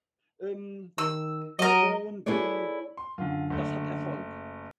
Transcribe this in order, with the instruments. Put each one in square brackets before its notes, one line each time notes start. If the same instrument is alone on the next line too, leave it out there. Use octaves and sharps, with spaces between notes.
[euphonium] D#3 [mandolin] E6
[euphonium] F#3 [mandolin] A#4 D#5
[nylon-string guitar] E4 G#4 A4 B4 C#5 D5
[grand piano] C6
[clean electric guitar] F#2 D3 [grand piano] F4
[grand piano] F#1 A3